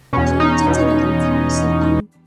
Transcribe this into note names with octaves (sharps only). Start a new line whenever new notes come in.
E2 B2 C#4
D#4
E2 B2